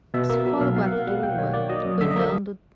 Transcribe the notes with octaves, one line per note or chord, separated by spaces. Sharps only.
B2 E5
A#3 E5
F#3 E5
B1 F5
B2 F5
F#5
A#3
G3 F#5
B1 G5
D#3 C#5
A#3 D5
F#3 D#5
F#2
D3 E5
D#5
A#3
E5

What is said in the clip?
psicólogo atua cuidando